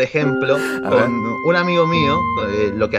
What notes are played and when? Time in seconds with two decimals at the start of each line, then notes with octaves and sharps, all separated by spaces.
0.22 C4 G4 F6
0.88 C6
1.93 E2 G#2 A#3
2.41 B4